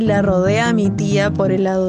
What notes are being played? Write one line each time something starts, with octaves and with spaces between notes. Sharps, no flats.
A2 D#3
G3
F3
A2 D#3
F3
A2 G3
D#3
D3
F2 D#3
C3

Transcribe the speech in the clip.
la rodea a mi tía por el lado